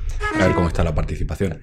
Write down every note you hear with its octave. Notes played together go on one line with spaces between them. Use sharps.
G#4
D#4
E4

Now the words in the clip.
A ver cómo está la participación.